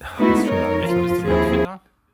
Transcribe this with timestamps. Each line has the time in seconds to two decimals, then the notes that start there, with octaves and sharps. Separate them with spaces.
0.18 G#3 A3 B3 D#4 E4 F#4
0.46 D#4 A#4 C#5
0.84 F3 F4
1.26 D#2 F3 C4 E4 G#4